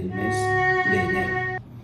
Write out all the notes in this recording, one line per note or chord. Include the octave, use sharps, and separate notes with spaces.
F#4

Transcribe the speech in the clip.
el mes de enero.